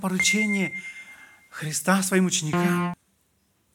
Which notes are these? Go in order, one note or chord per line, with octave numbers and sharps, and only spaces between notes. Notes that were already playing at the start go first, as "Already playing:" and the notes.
C7
F3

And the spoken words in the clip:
поручении Христа своим ученикам.